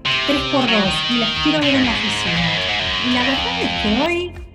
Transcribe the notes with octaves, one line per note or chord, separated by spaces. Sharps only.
C3
F#3
D#3
C3
G#2
F#2
G#2
G#2
A#2
G#2
F#2
G#2
F#2
F2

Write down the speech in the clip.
3 por 2 y las quiero ver en la oficina. Y la verdad es que hoy,